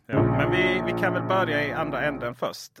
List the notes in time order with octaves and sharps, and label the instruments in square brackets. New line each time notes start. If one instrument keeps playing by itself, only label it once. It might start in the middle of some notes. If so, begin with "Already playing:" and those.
[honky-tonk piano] A#1 C#3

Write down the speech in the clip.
Ja. Men vi, vi kan väl börja i andra änden först.